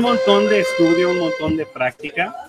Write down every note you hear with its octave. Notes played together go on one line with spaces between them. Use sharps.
C5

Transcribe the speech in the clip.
montón de estudio, un montón de práctica,